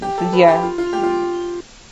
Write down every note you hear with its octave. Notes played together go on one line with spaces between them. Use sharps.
G4
A4
B4
G4
F4
F4
G4
F4